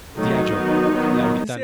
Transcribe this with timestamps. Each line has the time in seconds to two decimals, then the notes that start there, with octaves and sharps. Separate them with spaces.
0.16 D#3 F#3 A3 D#4
0.54 D#3 F#3 B3
0.93 D#3 F#3 B3